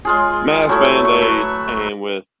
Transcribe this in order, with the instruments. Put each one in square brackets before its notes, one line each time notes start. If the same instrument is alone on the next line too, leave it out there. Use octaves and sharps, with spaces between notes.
[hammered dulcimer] G#3 F4 G#4
F#3 A3 E4
C#6
B4 E5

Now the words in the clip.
mask mandates and with